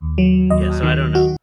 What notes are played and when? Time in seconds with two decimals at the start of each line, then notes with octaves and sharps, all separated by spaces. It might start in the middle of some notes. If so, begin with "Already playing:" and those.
Already playing: D#2
0.18 F#3
0.50 D#2 D#5
0.83 D#3
1.15 F#4